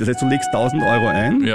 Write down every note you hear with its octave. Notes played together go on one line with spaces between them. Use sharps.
F#5
G#5